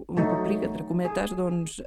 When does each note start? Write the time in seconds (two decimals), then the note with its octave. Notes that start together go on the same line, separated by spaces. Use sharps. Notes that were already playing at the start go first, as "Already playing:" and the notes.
0.17 F#3 A3 D#4
1.05 G#4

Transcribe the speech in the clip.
un públic, entre cometes, doncs